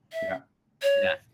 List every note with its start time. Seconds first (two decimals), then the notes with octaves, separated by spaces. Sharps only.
0.13 E5
0.83 C#5